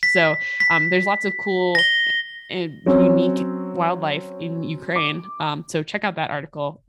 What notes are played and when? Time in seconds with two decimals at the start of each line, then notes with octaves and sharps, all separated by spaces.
0.03 B6
0.60 B6
1.75 A#6 G7
2.86 F#3 C4 C#4
4.96 D6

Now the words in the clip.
So um, there's lots of cool and unique wildlife in Ukraine. Um, so check out that article.